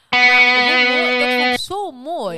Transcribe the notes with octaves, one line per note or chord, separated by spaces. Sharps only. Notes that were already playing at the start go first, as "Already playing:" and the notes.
B3